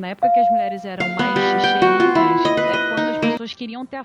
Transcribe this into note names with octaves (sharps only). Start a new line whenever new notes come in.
F5
F5
B3
G3
G5
F#4
F4
E4
D#5
B4
D#5
D#4
A#3